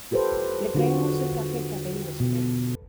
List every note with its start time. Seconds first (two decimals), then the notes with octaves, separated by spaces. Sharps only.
0.11 F4 G4 A4 B4 C5
0.75 D3 F4 F#4
2.20 B2